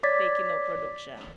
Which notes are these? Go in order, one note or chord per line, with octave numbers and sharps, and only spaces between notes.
C#5 D5 D6 G#6 A6 B6